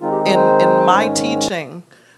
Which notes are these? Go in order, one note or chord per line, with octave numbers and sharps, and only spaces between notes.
D#3 G#3 C4 D#4 F4
G4
G#4
C5
G#2 D#3 G#3 C#4